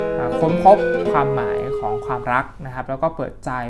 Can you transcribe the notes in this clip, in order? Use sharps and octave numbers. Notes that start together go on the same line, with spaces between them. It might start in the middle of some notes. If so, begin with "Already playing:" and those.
Already playing: E3 G#3
C4
B3
F3 A3
C5
B4
C4 A4
G#3 B3 G#4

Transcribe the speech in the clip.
ค้นพบความหมายของความรักนะครับ แล้วก็เปิดใจ